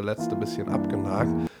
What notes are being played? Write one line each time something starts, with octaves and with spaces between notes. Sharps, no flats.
E3 A#3 F4
G2 E3 A#3 D4
E2 E3 A#3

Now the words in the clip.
letzte bisschen abgenagt.